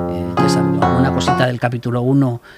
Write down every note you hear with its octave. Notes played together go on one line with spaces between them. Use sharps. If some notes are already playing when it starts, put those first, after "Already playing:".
Already playing: F2
C#3 F3 G#4
F2 F#4
F3 F#4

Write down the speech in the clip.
que salvo alguna cosita del capítulo 1,